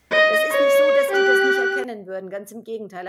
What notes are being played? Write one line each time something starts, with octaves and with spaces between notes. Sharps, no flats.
D#5
C#5
G4 F#6